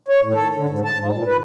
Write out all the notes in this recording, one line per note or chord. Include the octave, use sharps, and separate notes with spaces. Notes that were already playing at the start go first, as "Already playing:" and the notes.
C#5
A2
A4
D3
G#2
A5
G#2
A#2
B4